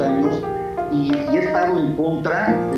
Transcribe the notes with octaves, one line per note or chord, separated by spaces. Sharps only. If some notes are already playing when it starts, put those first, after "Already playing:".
Already playing: A#2 F3 A#3
G4
G#4
G4
F4
D4
D#4
D#4
F4
A#2 F3 A#3